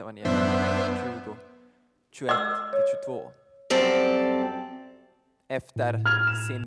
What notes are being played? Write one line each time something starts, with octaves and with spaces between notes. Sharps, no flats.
F#2 A2 E3 B3 D4 C5 E5
D#5 E6
C#5
F#2 G3 C4 A4 D5
A2
F6 G#6 F7
E7